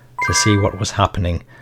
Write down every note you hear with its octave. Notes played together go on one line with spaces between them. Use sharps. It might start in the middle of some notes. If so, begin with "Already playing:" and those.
B5 D6 G6 G#6 C7